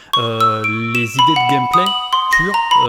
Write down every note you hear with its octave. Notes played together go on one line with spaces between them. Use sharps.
C#6
E6
D7
E7
B5
F#5
D#6
F#7
C6
A#6
A#5
B5